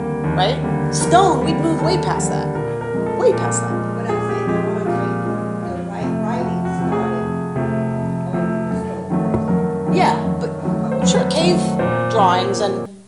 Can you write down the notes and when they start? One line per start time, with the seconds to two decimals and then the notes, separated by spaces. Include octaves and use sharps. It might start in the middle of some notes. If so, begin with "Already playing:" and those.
Already playing: D#2 D3 G3 A#3
0.24 D#2
0.63 D3 G3 A#3
1.01 D#2 A#4
1.40 D3 G3 A#3
1.78 D#2 A4
2.17 D3 G3 A#3
2.55 A#2 A#4
2.81 A#4
2.94 F3 G#3
3.06 A4
3.32 A#2
3.70 F3 G#3
4.09 A#2 G#4
4.29 G4
4.47 F3 G#3 G4
4.67 G4
4.86 A#2 F4
5.24 F3 G#3
5.63 F2 F4
6.01 C3 F3 A3
6.32 F4
6.40 F2 F#4
6.65 F#4
6.79 C3 F3 A3
6.92 G#4
7.17 F2
7.56 C3 F3 A3
7.94 F2
8.33 C3 F3 A3
8.71 F#2 A4
9.10 D#3 F#3 A3
9.48 F#2 A#4
9.86 D#3 F#3 A3
10.25 F#2
10.63 D#3 F#3 A3
10.92 C5
11.02 F#2 B4
11.40 D#3 F#3 A3
11.79 A#2 C5
12.17 F#3 A#3
12.56 A#2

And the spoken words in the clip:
right? Stone, we'd move way past that. Way past that. What I'm saying, I what I'm saying, the writing started on the stone first. Yeah, but That's what I'm talking sure, cave drawings and